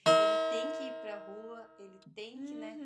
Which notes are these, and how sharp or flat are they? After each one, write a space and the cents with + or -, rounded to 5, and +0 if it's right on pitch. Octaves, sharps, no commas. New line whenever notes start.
E4 -45 A#4 +0 C6 +0